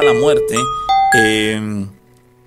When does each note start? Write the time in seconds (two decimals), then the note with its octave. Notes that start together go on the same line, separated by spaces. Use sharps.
0.02 A4
0.56 D#6
0.89 G5
1.12 G#6